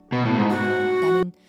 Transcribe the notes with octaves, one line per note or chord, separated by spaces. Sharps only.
B2
A2
G#2
F#4